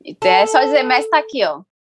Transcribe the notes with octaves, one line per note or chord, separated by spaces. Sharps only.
A4